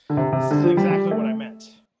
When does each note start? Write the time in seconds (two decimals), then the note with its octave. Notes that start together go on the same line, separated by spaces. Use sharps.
0.10 D3
0.17 C3
0.32 C3
0.51 D3
0.63 F3
0.77 G3
0.90 G3
1.11 A3